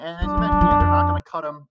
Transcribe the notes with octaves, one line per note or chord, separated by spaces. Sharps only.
G3 D4
F3
G3
F3
G2
F2